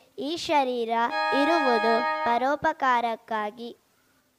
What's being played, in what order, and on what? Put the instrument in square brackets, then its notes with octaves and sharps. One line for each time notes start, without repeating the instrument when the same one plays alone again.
[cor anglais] D#4 [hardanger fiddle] G#5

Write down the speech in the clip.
ಈ ಶರೀರ ಇರುವುದು ಪರೋಪಕಾರಕ್ಕಾಗಿ.